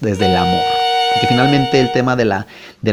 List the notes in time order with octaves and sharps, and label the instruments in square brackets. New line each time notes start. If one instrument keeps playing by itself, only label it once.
[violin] A#4 F#5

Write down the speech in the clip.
desde el amor. Porque finalmente el tema de la, de